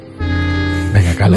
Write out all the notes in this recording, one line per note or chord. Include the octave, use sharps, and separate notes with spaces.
F#1 F2 D4 G#4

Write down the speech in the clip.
Venga, Cale.